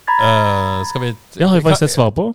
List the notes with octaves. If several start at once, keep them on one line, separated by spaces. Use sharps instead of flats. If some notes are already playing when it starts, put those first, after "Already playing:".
A#5 B5 G#6 A6